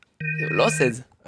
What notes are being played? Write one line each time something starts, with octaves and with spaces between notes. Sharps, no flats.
D#3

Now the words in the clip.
הוא לא עושה את זה.